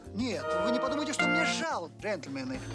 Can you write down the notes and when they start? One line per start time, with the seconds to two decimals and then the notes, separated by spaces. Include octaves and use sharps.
0.40 E3 A#4 D#5
1.19 F3 A#3 F5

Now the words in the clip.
Нет, вы не подумайте, что мне жал, джентльмены.